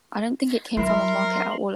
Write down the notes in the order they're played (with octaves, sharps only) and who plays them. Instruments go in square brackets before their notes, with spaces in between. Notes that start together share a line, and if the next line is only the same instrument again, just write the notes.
[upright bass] F#3 [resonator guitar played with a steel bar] E4 [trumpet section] A#4 [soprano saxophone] C6